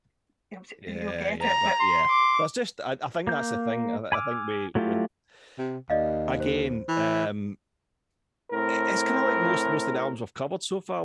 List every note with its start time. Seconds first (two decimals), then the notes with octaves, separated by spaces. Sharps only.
1.43 A#5
1.80 C6
2.09 D6
3.27 A#3 G6
4.12 G#5 B5 D6 E6 F6
4.75 F#3 A3 E4 F4 G4
5.58 C3
5.90 D#2 D5 D#5 F5
6.40 C5
6.88 E3
8.52 A2 C4 A#4